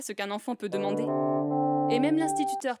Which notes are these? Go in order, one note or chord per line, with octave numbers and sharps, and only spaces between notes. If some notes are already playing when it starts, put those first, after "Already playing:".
B2 D3
C3
C4
G4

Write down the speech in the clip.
ce qu'un enfant peut demander. Et même l'instituteur